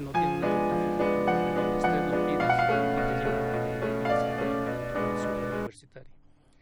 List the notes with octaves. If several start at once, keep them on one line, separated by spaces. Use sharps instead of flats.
F3 G#5
G#3 B3 D4
F3
G#3 B3 D4
F3 F#5
G#3 B3 D4
F3 F#5
G#3 B3 D4
B2 F5
F#5
F5
A3 C#4
B2
A3 C#4
B2
A3 C#4
F5
B2 D5
A3 C#4
B2
G#3 B3 D4
B2
G#3